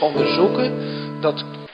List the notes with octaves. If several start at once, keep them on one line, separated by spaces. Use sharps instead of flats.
D3 A3 E4 B4 E5